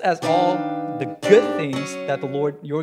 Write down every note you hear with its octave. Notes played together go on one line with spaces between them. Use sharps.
D#3 D4 B4 D#5 F5 G5
G#2 C4 D4 G4 D5
F#3 C#4